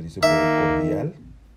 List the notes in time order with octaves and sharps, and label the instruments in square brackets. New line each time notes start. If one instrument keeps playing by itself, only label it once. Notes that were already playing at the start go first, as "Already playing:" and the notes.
[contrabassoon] D#3 [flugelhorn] A#3 [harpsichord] E5